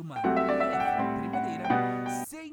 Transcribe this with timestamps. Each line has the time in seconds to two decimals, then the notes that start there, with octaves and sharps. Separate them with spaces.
0.16 G5
0.23 C2 C3 F#3 A3 C4 F#5
0.36 E5
0.49 D5
0.60 E5
0.73 F#5
0.80 G5
0.85 F#5
0.97 A2 G3 C4
1.33 F#5
1.64 G5
1.70 B2 G3 B3 F#5
2.06 G5